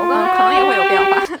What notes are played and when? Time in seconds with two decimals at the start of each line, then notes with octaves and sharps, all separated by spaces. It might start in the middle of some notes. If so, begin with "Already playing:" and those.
Already playing: F4
0.24 F#4
0.56 G4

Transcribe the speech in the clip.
我刚嗯才可能也会有变化。